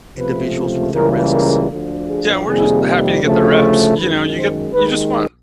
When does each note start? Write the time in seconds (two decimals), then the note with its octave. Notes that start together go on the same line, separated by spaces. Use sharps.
0.18 C#2 C3 F3 A3 B4
0.93 C#2 C#3 E3 G3 A#3 A#4
1.31 A#4
1.69 D2 D3 F3
2.07 G#4
2.45 F2 C3 D#3 G3 A#3 G#4
3.21 D2 C#3 F3 A3
3.97 F#2 D#3 G#3 B4
4.35 C5
4.72 D#2 D#3 G#3 B4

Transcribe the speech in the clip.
individuals with their risks Yeah, So- we're just happy to get the reps. You know, you get you just want